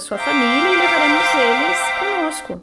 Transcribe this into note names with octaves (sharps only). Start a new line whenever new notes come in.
C5 E5 F5 G5 A#5 D6